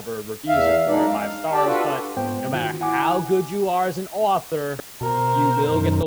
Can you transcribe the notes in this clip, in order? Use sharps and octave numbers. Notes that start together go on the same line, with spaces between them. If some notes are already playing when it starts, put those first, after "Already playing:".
E2 E5 F5
F#2 G#3 D4 D#4 D5
F5
G4 D5 G5 A5
D4 F4 F#4 A4 B4
G#2 B3 C5 G5
D#3 F4 F#4
E4 F#5 G#5 D6
B2 A#4 C5
F#2 D#3